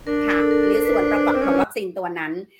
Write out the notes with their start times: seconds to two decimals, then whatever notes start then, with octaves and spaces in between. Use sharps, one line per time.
0.07 D4 A#4
0.40 A4
0.51 A#4
0.63 A#4
0.74 D4 C5
0.85 B4
0.96 C5
1.08 C5
1.35 C4
1.41 C#4 C#5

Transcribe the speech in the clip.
ค่ะ หรือส่วนประกอบของวัคซีนตัวนั้น